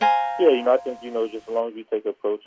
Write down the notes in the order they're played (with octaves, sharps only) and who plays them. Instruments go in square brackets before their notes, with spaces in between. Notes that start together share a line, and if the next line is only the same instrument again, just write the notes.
[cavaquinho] C5 F5 G#5 A#5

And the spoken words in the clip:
yeah, you know, I think you know, just as long as we take the approach